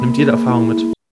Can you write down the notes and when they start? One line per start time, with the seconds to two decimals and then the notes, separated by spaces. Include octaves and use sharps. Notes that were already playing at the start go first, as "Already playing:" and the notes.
Already playing: A#3 B5
0.19 G#4
0.48 E4
0.77 A#3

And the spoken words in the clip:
Nimmt jede Erfahrung mit.